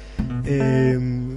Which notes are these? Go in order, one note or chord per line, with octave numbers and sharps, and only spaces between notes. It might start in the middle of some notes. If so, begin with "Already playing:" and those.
C3
B2
C3
A3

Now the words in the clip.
Eh,